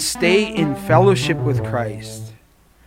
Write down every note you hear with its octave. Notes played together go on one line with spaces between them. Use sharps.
B3
A3
G3
B2
D3
B2
A2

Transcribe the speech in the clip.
stay in fellowship with Christ.